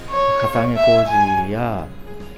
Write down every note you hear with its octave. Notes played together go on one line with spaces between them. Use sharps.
C#5
E5
G#5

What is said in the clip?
かさ上げ工事や、